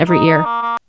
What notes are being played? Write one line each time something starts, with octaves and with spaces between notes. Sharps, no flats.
D#4
D#4
A#3
A#3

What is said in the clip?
every ear,